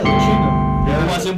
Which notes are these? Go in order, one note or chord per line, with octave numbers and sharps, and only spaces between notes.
G1 C2 A3 G4 C6 C#7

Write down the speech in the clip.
del relleno. Claro. Vamos a hacer un